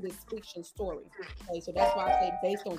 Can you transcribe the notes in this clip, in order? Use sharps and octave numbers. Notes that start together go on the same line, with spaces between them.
D5 F5 A#5
D#5 F#5 G5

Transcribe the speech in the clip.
this fiction story. Okay, so that's why I say based on